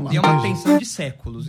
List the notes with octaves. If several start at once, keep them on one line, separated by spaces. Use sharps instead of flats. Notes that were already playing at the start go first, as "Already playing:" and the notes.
F4 G4 A#4
D4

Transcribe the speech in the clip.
e é uma tensão de séculos.